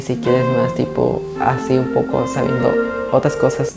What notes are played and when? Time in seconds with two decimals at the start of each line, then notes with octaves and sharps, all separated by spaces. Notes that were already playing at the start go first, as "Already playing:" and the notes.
Already playing: D#3 C4
0.13 A#3
0.25 C5
0.38 D#3
0.62 F3
0.87 G4
1.11 G4
1.36 C4 A4
1.61 A3
1.73 A#4
1.86 C4
2.10 C5 D5
2.35 A#3
2.48 A#4
2.60 D5
2.85 A4 C5
3.09 A4
3.22 A#4
3.35 A4